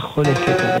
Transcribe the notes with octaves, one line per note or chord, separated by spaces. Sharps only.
F3
F3
F#3
F#3